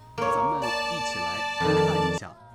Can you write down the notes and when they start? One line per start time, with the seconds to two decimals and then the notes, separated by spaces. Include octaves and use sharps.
0.18 A#3 C#5
0.62 D5 A5
1.60 F2 D#3